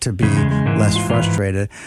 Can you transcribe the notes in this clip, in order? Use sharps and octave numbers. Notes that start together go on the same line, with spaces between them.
E2 C#3 G#3
G#3
G#3
G#2 E3 A#3
G#3
F4
G#2 E3 F4